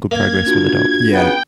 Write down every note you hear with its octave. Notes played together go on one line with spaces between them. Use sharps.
A#3 G#6
D4 F4 F#4
C#3 B3 G5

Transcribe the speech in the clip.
good progress with the dog. Yeah.